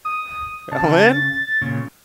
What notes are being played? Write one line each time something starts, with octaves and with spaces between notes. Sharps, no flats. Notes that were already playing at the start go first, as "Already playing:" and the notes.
D#6
C#3 A5
A6
A#2 C#3